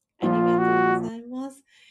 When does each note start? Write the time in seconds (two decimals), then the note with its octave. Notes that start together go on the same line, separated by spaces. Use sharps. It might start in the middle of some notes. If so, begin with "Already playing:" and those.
0.22 A#1 A#2 F3 F4
0.59 F#4